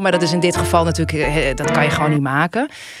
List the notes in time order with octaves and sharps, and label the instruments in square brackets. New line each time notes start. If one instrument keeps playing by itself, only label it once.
[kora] F#3 D#4
[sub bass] F2 [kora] F4 A4 E5
[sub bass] E1 [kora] A4
[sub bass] D3 [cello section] E3 A#3 [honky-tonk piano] A#4 E5 [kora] B4 D5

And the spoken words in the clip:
Maar dat is in dit geval natuurlijk, eh, dat kan je gewoon niet maken.